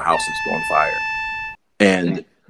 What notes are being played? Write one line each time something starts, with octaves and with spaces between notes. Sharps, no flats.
A5